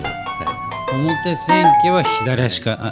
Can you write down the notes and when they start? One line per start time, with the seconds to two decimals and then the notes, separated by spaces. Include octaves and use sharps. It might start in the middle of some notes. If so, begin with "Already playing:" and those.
0.04 F5
0.26 C#6
0.47 C#6
0.71 C6
0.88 C5
1.08 A5
1.49 D#4
1.64 G#5
2.05 A4